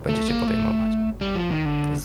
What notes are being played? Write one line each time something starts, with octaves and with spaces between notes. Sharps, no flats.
A3
A#3
A3
G3
F3
D#3
D3